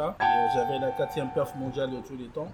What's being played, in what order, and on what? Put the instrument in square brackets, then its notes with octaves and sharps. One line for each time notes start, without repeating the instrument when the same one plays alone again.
[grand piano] F#5 G5 A5 G#6